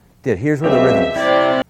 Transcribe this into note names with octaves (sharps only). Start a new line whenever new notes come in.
C#2 F#3 C4 G4 E5
C3 G3 E4 D5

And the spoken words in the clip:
did. Here's where the rhythms